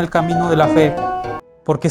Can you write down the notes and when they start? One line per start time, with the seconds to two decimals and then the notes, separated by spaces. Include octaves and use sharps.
0.15 F4
0.31 F#5
0.43 C3
0.63 D#4
0.77 F3
0.97 F#4
1.24 D#3